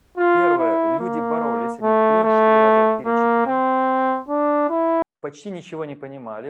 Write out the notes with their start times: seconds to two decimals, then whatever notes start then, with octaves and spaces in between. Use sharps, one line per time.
0.17 F4
0.58 E4
0.99 A#3
1.82 A3
2.23 A3
3.06 A#3
3.47 C4
4.29 D4
4.70 E4